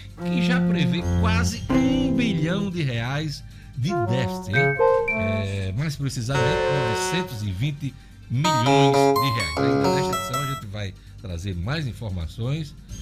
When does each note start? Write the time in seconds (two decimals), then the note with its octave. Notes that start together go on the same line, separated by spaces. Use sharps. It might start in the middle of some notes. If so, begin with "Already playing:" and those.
0.19 F3
0.96 F2
1.70 C3 E3 C4
3.89 F4
4.07 F#3
4.54 C#3 G6 C#7
4.79 A#4 C5 A5
5.08 A3 D7
6.35 F#3 A4 C5 D5
8.45 D#4
8.66 C#3
8.94 C#3
9.16 C6
9.40 C#6
9.57 C#2
9.85 F#3
10.13 E5
10.34 E5